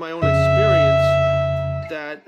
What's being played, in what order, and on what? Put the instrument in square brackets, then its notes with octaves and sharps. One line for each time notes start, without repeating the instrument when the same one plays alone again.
[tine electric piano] F2 C#3 [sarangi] E5